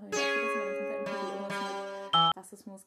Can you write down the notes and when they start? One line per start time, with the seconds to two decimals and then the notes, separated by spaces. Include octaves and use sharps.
0.12 C#4 G#4
1.06 G3
1.50 G3
2.13 E3 G#5 E6 G7